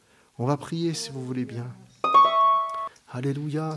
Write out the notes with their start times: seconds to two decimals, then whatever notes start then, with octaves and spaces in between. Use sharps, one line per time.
2.04 D#6
2.14 C#6
2.24 E5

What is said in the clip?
On va prier si vous voulez bien. Alléluia